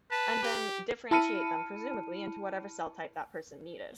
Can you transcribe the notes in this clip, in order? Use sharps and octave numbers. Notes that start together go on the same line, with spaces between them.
B4 A5
G4
E4 A5 B5 F6 C#7 D#7